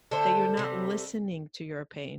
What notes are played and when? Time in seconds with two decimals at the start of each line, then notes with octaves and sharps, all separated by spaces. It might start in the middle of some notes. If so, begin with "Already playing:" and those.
0.11 D3 A3 A4 C5
0.57 C3 G3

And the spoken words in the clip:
that you're not listening to your pain.